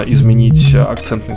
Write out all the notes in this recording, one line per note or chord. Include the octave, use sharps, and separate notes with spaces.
C#3
A#2
B2
D#3
C#3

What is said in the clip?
изменить акцентный